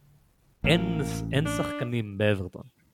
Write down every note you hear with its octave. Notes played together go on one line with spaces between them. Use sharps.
A1 A#3
D4